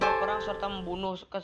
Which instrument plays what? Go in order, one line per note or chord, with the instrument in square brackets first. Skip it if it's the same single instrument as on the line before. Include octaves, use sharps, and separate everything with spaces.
[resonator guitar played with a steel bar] G4 A4 C5 C#5 G#5